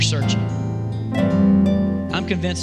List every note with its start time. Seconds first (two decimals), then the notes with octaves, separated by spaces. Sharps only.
0.22 E2 C3 G3 F5
1.14 E5
1.18 G2 E3 G3 D5
1.66 D5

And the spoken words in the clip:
searching. I'm convinced